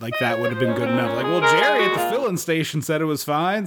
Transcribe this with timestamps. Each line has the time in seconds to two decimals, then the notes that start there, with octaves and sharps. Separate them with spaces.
0.11 D#5
0.18 A#2
0.30 C#5
0.42 F3 C#5
0.49 C5
0.63 D#4
0.67 A#2 C#4
0.80 C#4
0.85 C4
0.91 A#2
1.04 C#4
1.17 G#3
1.23 G#4
1.41 G#3 A#4
1.60 G#4
1.66 G#3
1.79 F#4
1.91 A#2
1.97 F4